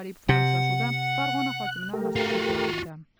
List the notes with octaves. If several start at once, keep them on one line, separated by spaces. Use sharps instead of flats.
C3 F#5
F#6
A3 G4 A#4
F4 F#4